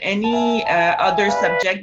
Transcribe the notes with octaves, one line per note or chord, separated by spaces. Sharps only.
A5
E5 G#5
A5
G#5
F5
E5 G#5
B4 D5 F5